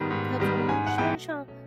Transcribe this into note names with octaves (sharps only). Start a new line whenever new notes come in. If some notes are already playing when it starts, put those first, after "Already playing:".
Already playing: G#2 D#3 G3 B3
G#2
D#3 G3 B3
G#2 G#5
F#5
E3 G#3 B3 G5